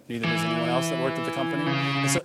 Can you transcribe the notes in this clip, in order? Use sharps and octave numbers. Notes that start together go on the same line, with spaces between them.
E3
C#3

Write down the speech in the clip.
neither does anyone else that worked at the company. And so,